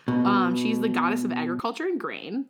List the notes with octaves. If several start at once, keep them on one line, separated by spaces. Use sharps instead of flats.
B2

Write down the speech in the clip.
Um, she's the goddess of agriculture and grain.